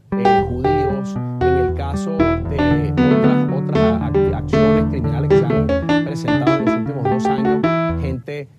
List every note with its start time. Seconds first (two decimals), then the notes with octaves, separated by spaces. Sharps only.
0.12 G3
0.25 G4
0.38 E1
0.64 E1 G4
0.90 G3
1.16 B2
1.41 E2 F#4
1.68 E2
1.94 G3
2.19 E1 E4
2.45 E2
2.59 D4
2.71 D3
2.97 F#3 B3
3.11 A3
3.23 D3 B3
3.49 F#3
3.75 E2 A3
4.01 D3
4.14 G3
4.27 E1
4.53 D3 A3
4.78 E2
5.04 D3
5.30 E3 G3
5.50 A3
5.56 E2
5.69 C#4
5.82 E3
5.89 D4
6.08 E3
6.28 D4
6.34 C#3
6.47 E4
6.60 A3
6.67 E4
6.86 C#3
7.05 G4
7.12 A3
7.25 G4
7.38 A3
7.45 F#4
7.63 E3 E4
7.89 E2